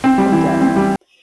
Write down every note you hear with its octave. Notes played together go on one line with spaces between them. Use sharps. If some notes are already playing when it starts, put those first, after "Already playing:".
C4
G3
E3
E4
C4
G3